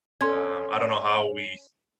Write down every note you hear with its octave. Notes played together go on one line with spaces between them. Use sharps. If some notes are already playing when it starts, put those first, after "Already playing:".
C#4 A4 C6 G#6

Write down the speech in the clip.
Um, I don't know how we.